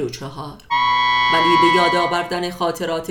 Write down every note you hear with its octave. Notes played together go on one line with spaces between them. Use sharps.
B5 C#6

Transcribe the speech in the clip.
و چهار ولی به یاد آوردن خاطرات